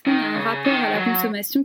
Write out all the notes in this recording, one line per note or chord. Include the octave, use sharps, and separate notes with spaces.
D#3
C#3
D#3
F#3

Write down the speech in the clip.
qu'on a un rapport à la consommation